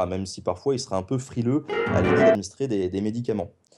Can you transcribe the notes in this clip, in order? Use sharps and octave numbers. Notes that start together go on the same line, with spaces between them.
G#4 A#4
C#2 F#2 A2
G#3 C4 F4 F#4 A4 D5
A#4 E5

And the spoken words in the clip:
Même si parfois il serait un peu frileux à l'idée d'administrer des, médicaments.